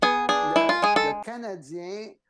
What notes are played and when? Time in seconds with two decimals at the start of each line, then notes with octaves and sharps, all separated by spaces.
0.02 B3 G#4
0.29 D4 G#4
0.56 G#3 E4
0.69 F4
0.82 G#3 G#4
0.96 A4